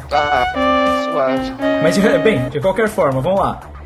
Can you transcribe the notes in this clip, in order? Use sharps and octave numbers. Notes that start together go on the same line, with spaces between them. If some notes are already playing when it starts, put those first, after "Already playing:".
F#5
C4 D5
C4
C#4 D#5
C#4 D#5